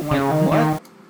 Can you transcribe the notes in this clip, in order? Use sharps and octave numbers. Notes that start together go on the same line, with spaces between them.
C#3
D#3
D#3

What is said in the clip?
I'm like, what?